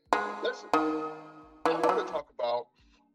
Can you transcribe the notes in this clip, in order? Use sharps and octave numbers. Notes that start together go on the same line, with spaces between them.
G#3
D#3
E3
E3
F#3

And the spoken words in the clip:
listen, I want to talk about